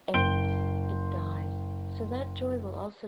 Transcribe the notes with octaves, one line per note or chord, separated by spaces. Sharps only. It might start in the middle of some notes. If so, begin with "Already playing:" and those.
F#1 G5 C6 G6 D7 G7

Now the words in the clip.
ends. It dies. So that joy will also